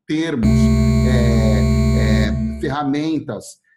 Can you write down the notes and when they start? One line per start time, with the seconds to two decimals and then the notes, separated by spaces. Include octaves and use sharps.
0.43 C#2 C3 A3